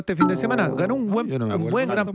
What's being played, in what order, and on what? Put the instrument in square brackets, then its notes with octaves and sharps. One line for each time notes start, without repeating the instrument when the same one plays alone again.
[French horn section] E2 C3 [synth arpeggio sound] D4 E6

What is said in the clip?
este fin de semana, ganó un buen, no un buen gran tampoco.